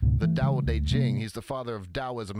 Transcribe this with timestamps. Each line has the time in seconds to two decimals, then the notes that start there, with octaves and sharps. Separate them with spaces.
0.02 C#2 G#2 B2
0.22 E3 A3
0.41 C#3 E3 G3 G#3
0.66 D2
0.91 C3 G3 A3 A#3